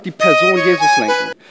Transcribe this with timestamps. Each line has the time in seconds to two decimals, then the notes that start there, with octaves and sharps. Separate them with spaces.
0.20 D#5
0.56 C#5
0.79 G#5
1.08 B4